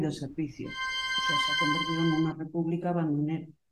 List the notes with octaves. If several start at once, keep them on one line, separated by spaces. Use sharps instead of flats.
C6 G6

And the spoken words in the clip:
de servicios. O sea, se ha convertido en una república bandonera